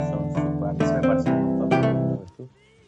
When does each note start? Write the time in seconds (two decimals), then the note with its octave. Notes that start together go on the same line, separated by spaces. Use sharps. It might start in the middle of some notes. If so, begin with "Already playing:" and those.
Already playing: E2 D3 D4
0.35 E2 D3
0.80 E2 D3 A3
1.03 C4
1.26 C2 C3 E3
1.71 C2 C3 E3 G4
1.83 A3